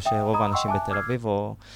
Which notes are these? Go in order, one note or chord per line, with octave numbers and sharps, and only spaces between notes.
E5 G5 D#6
D#5 A#5 B5 D#6
D#5 F#5 G5 C6 C#6 E6
E5 G#5 A5 D6 F#6
D6 E6 F6 G#6 C7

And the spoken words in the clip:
שרוב האנשים בתל אביב, או